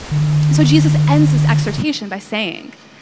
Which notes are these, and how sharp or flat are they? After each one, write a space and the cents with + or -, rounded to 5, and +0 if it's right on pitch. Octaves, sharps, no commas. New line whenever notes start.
D3 +35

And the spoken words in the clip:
So Jesus ends this exhortation by saying,